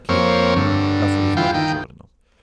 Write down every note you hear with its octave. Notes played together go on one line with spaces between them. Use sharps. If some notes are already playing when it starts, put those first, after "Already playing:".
F2 A#3 C4 C#5
G2 D3
E3 F4 G5
D#3 G5